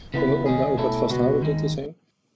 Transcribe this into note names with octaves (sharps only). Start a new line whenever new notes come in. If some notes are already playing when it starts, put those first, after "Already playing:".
C#3 E3 B3 E4 B4
D#2 C#3 G#3 C#4 G#4
B2 A3 C#4 E4 A4
C#2 B2 G#3 B3 F#4
D#2 D#3 G#3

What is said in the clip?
om, om daar ook wat vasthoudend in te zijn.